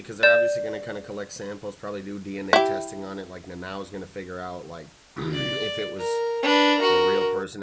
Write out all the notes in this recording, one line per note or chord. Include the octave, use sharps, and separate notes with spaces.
D5 G6 E7
E4 G4
D5
A#4
D4 B4
F#4 A#4